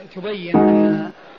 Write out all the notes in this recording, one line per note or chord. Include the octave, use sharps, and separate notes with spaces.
D#3 G#3 D#4 F#4